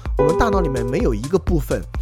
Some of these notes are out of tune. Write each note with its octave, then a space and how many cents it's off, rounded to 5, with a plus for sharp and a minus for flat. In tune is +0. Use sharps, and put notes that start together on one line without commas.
A#3 +45 G4 +35 B4 +5